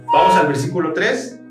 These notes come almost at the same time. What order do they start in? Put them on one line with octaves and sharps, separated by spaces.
A#5 C#5 A4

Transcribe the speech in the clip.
Vamos al versículo 3.